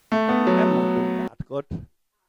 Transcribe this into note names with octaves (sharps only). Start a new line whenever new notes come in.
A3
B3
F#3